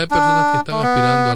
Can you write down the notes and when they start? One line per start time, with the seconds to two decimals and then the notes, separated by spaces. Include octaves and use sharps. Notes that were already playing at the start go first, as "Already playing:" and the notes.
0.11 D4
0.71 A3
0.82 B3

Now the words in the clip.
de personas que están aspirando a